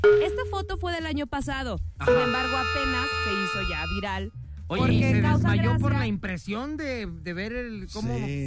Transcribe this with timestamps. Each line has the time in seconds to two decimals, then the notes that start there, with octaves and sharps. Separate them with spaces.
0.04 G#4
2.08 A4 B4 D#6 F6
4.79 E2 A2 G3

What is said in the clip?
Esta foto fue del año pasado, sin embargo apenas se hizo ya viral. Oye, y se desmayó por la impresión de, de ver el cómo Sí.